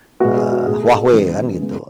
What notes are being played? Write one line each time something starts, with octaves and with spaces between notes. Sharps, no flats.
B2 G#3 B3 F#4
G#4
F#4
B2 A3 G#4
A4
G#4
C#3 E3 G#3 B3
C#3 G#3 B3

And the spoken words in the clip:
uh, Huawei kan gitu.